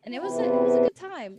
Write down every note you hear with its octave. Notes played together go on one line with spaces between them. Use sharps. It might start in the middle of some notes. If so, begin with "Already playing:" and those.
F4
E2 C3 E3 C4 E4
F4
C4 E4